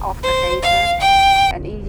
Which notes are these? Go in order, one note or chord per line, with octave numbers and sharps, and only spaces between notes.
C5
F5
G5